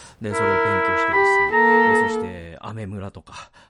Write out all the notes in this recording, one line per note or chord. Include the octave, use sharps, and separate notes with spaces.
E4 A#4
G4 B5
A#3 A4 A#5